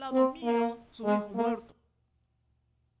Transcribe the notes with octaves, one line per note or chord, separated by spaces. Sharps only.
C4
A#3
G#3
A#3